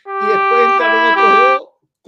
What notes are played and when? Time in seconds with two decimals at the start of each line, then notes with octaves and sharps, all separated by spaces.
0.08 G4
0.80 E4
1.16 G4